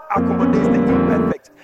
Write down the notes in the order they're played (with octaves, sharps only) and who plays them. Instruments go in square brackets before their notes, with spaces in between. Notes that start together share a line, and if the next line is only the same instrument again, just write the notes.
[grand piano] F2 [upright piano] A#3 C4
[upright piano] B3 C#4
[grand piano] D3 G3
[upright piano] A#3 C4
[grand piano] F2 [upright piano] A#3 C4
[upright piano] A3 B3